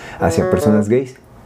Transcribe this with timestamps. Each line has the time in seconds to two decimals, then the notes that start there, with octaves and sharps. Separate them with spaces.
0.20 E3
0.41 F#3
0.61 D3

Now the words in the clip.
hacia personas gays,